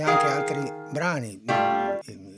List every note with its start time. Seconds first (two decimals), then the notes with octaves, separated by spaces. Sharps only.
0.07 D#3 G#4 A#4 F5
1.48 G3 A3 F4